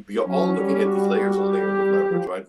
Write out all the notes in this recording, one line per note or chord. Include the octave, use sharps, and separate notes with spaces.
F#3 C#4
G3
F#4
G4
F3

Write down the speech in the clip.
we are all looking at these layers and layers of leverage, right?